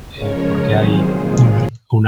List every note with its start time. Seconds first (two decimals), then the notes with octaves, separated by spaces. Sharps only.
0.13 C#3 F3 G#3 A#4 C#5
0.60 C3 D#3 F#3 G#4 C5
1.07 A#2 F3 G#3 F4 G#4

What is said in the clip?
eh, porque hay un